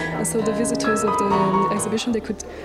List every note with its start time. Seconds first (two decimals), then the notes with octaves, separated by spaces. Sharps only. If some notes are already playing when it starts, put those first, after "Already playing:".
Already playing: E2 A#3 E4 G#6 B6
0.39 C#3 G#3
0.84 F#2 E6 G#6
1.07 B5 D#6
1.30 E3 B3 F#4 A#5 C#6
1.53 A#5 C#6
1.76 A#2